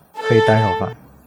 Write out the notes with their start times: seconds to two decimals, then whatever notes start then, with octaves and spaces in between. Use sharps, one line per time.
0.19 A4